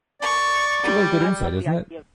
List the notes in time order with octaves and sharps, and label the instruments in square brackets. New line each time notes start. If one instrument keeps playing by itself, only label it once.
[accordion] D5 [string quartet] C#6
[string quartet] G3